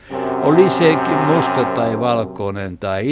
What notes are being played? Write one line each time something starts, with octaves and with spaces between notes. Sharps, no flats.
F#2 C3